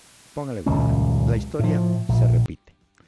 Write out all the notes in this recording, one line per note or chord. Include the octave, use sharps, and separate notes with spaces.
D#1 C#2 F#2 C#4
A2 F3
A#1